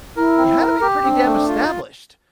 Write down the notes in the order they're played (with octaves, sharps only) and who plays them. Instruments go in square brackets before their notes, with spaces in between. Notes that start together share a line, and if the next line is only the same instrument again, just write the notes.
[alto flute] E4 [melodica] A#4
[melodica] C4
A#4
G4
[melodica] C4 [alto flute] D4
[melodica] A3
F4